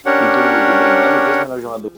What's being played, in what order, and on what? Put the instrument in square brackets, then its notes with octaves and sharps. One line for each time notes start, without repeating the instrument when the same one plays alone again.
[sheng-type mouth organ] C#4 D4 G4 A#4 C#5 F#5